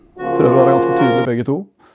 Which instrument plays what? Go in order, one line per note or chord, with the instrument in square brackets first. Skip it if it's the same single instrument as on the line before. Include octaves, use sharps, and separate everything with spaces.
[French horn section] C#3 F3 A#3 F4 [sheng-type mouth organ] F#4
[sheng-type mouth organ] A#4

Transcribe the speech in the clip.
Prøver å være ganske tydelige begge to.